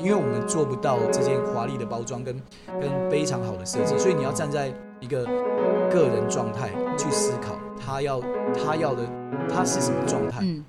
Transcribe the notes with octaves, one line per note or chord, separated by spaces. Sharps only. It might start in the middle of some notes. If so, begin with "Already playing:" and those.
Already playing: F#3
G#3
G#3
F#3
G#3
G#3
F#3
F#3
B3
G#3
B3
G#3
F#3
G#3
F#3
G#3
B3
B3
G#3
G#3
B3
G#3
B2
C#3
E3
C#3
B2
C#3
E3
G#3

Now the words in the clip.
因为我们做不到这件华丽的包装跟跟非常好的设计，嗯。所以你要站在一个个人状态嗯。去思考，他要他要的他是什么状态，嗯。